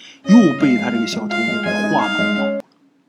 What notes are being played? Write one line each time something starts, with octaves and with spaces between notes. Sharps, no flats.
C#4 D#5
C#3
G#3 F5
G#3
F4
G#3
F4 F5
G#3
G#3 G#5
D#4
D#4 F5
G#3
C#4